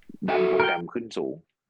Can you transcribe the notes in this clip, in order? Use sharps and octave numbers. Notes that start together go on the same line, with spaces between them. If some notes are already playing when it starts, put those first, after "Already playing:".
E4 F#4 A4
A#4 G5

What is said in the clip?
ดันโปรแกรมขึ้นสูง